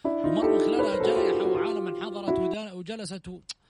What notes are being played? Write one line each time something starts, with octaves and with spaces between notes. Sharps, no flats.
D4 E4
D#4 F4
G4 A4
B4 C#5
A#4 C5
A4
F#4 G#4
F4 G4
G4
F#4
F4 G4
E4 F#4